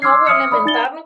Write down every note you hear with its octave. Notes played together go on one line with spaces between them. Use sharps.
C6 D6 E6 F6 G#6 C7
E5 D#6 F6 C#7
D5 E5 B5 D#6
D#4 A6 G7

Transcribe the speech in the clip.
много елементарно,